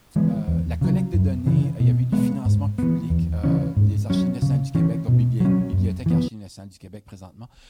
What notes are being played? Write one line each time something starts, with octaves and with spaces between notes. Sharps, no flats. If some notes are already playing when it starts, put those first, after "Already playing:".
E3 G#3 B3
E2
C#3 F#3
F#2
C#3 E3
B2
G#3 B3
G#2
E3 B3
E2
C#3 E3 C#4
G#2
F#3 C#4
C#3
E3 C#4
B2
F#3 C#4
F#2
E3 B3